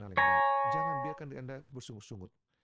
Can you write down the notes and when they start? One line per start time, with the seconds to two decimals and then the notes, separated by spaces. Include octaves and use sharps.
0.17 C#5 G#5 A#5